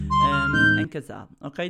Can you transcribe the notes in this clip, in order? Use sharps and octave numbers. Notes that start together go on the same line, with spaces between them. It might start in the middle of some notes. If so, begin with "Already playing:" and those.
Already playing: D2 D3 G3
C6
F6
A2 E3 G#3 B3 D#4 G6